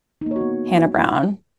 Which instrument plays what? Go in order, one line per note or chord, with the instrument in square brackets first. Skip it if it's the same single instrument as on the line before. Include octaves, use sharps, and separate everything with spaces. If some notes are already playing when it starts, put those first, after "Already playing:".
[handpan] D#4
A#3
C#5
F#4
B3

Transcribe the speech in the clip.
Hannah Brown,